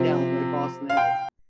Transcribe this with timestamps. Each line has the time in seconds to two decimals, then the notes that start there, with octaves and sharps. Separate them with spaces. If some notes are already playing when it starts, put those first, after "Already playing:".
Already playing: C3 F3 C4
0.90 F5
0.97 G5